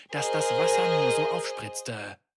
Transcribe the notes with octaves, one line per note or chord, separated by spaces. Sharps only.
G#4 A#4 C5 D#5